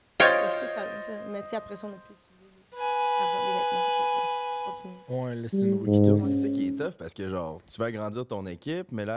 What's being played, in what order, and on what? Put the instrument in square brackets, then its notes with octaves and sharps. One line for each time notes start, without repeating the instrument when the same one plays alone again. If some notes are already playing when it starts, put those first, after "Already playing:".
[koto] F4 C#5 G5 [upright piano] C5 D#5 A6
[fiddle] B4 G#5
[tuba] G3
G#2
C#4